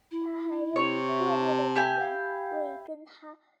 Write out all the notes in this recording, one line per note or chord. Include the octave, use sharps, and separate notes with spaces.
E4
C3 C#5
E5
A5
E4 G4 G#5
F5